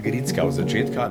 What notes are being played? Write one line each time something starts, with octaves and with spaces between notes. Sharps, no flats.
C#3
F#3 A#3
C#3
F#3 A#3
C#3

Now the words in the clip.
gritska od začetka,